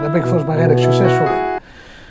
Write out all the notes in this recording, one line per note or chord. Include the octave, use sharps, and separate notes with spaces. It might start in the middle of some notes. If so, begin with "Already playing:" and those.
Already playing: E4
B2
B2
E4
F#4
G#4